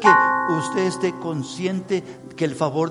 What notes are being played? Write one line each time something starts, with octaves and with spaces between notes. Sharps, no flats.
G#5 A5 C6 C#6 F#6 A#6